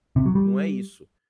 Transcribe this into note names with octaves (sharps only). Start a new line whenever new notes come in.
C3
F#3
G3